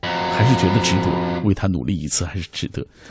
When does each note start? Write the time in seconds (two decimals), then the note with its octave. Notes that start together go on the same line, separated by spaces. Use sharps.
0.03 F2 F#3